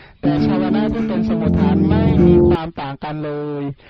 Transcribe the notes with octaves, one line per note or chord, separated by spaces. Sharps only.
D3
A3
D3
A3
A3
A3
A3
A3
F2
G3
D#3
F1
D2
F3
F3